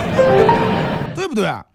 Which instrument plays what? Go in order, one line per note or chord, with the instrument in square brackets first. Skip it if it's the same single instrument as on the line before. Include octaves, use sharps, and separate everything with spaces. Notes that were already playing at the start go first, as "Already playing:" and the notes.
[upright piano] C5
G4
A4
A#5